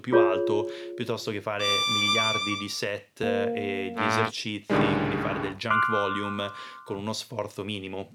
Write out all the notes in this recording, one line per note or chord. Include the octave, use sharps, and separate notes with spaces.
F4 G#4 C#5
D6
A#3
A2
C#2 A2 D3 D#3 G3 G#3
C6 D6 F6 F#6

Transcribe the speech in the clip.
più alto piuttosto che fare miliardi di set eh, e di esercizi quindi fare del junk volume con uno sforzo minimo.